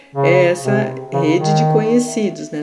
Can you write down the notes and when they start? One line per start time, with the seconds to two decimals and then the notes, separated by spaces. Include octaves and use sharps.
0.15 C#3
0.64 C3
1.14 C#3
1.38 D#3